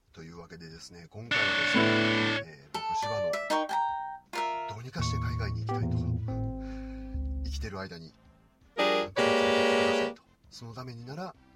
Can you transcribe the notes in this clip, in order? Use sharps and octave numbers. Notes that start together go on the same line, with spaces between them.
D4 C#5
A2 B3 E4
A4
D5
E5
D#4 A#4 G5 C#6
G5 G#5 A#5
F4 A#4 E5
D#2 A2 C#6
B3 G4
E2 A#2
G#1 C4
C#2
F3 G3 D4 G#4 A#4
G#3 A#3 G4 B4 C#5 D5